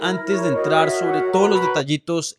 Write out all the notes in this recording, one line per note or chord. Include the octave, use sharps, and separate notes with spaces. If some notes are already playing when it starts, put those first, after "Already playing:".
Already playing: E4 A#4
C#5
F#4 A#4 C#5 D#5
E5
F#5
F#4 B4 A#5
B5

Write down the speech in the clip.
antes de entrar sobre todos los detallitos,